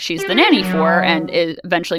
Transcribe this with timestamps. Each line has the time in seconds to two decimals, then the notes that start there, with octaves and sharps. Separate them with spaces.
0.18 G4
0.29 F4
0.40 A#4
0.51 D4
0.61 F#3